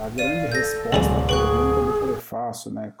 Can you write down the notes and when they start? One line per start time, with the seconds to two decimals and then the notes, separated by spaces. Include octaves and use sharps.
0.18 D5 F5 D#7
0.52 A4 G6 A#6
0.93 D1 C2 G3 G#4
1.29 G#4 B4 G5 C#6 F#6